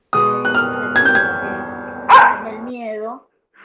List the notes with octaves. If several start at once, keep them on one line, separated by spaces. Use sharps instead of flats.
B2 G#3 B3 D#6
F#6
F6
G#6
G6
G#6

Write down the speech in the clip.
se, se rige con el miedo